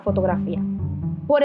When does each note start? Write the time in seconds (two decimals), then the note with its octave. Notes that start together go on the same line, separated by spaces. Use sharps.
0.08 F#2 D3 G3
0.32 G3
0.56 G3
0.79 F#2 D3 F#3
1.03 E3